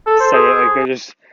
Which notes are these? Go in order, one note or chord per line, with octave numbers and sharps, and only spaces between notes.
A4
C5
G#4